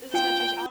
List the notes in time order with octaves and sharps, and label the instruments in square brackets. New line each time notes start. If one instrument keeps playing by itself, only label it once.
[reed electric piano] F4 [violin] G5